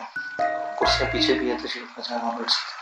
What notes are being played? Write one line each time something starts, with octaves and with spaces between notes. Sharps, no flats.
F#6
D#5 F5
A#1 E5 F5 G#6 C7
D#4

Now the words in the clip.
ہیں۔ کرسیاں پیچھے بھی ہیں، تشریف